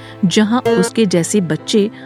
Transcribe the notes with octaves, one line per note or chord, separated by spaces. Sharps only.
A#3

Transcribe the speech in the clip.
जहाँ उसके जैसे बच्चे